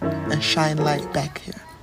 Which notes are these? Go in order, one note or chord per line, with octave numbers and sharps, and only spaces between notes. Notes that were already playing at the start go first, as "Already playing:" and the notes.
F#2 D#3 E4
A2
F3 F#3 A#3 G#4 A4